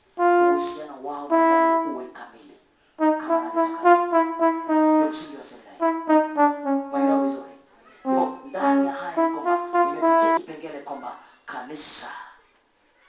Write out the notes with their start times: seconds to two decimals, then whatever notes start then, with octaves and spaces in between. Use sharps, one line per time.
0.19 F4
1.31 E4
3.00 D#4
3.29 E4
3.56 E4
3.84 F4
4.12 E4
4.40 E4
4.68 D#4
5.81 E4
6.08 D#4
6.37 D4
6.65 C#4
6.93 C#4
8.05 C4
8.61 C#4
9.17 E4
9.45 F4
9.74 F4
10.02 E4